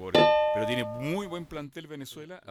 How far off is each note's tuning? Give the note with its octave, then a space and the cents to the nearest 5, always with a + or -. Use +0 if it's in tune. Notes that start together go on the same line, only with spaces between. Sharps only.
D#5 -45 A5 +0